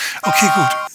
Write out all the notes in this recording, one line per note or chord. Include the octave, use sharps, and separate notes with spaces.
D#5 G5 C6 C#6 D#6 F6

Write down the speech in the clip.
Okay, gut.